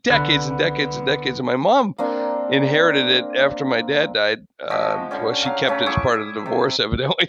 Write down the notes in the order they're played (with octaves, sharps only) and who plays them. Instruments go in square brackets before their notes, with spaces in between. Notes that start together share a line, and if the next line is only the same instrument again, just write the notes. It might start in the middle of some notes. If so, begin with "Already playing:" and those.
[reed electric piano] C2 B5 F#6 [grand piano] D3 [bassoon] B3
[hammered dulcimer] A#3 C4 D4 A#4
F3 G#3 F#4 G4
D3 G3 C#4
F#3 F5
C#3 A3 C#4
E4 G#4 C#6 D6
C3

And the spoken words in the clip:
decades and decades and decades. And my mom inherited it after my dad died. Um, well, she kept it as part of the divorce, evidently.